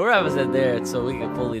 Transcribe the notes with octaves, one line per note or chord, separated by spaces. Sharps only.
G2 F#3 C4
D3 A3 D4 G4 D5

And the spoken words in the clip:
We're almost there, so we can fully